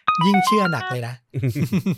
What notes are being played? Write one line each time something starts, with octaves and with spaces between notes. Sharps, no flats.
D#6
B5
F#5
C6
F6
F#4